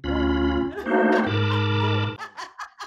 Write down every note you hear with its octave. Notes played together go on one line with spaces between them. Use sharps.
D2 C#4 F4 B5
A3 A#3 D4 D#4 F#4 C5
G#2 A#4 A5 B5 D6